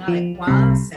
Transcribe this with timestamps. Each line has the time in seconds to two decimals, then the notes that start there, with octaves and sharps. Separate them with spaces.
0.08 F3
0.47 C2 C3